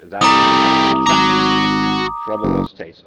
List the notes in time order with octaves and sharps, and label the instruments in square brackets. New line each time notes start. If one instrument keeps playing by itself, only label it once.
[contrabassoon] C2 [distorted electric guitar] G3 A3 [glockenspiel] A#5 D6 D#6
[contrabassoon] G#1 [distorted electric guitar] F#4 A#5 [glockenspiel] D6
[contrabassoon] F#1